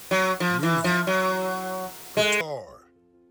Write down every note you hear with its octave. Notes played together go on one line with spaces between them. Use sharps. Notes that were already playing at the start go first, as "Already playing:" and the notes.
F#3
F3
E3
F3
F#3
G#3